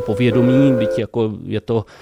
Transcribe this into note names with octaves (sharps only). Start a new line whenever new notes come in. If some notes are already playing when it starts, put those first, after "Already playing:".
Already playing: B4
D4 F4 A4 C5
C5
C5
C5